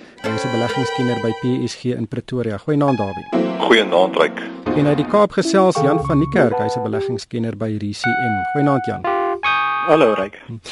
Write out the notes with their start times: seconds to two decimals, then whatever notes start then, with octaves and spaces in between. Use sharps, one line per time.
0.24 C#4 A4 C5 G5 B5
0.69 A#4 B4
2.88 G#5
3.32 E3 F#3 A3 A#3 C4 E4
4.66 A#1 E2 D#4 F4 F#4 C5
5.43 C#4 E4
5.75 D#3 G#4 A4 F5 G5 C#6
6.01 C#2 C#3 C#6
6.34 A#3 F#4 G#4
6.52 B4 F#5 A5
6.93 G4
8.04 F#5
9.04 F4 G4
9.43 G#5 C#6 D#6 G6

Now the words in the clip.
Hy is 'n beleggingskenner by PSG in Pretoria. Goeienaand Dawie. Goeienaand Ryk. En uit die Kaap gesels Jan van die Kerk. Hy's 'n beleggingskenner by RCM. Goeienaand Jan. Hallo Ryk.